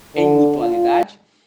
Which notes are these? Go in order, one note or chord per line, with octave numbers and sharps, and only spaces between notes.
D3
F4